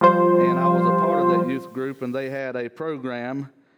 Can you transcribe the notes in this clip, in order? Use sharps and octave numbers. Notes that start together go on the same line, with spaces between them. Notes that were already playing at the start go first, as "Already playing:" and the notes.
F3 G3 F4 C5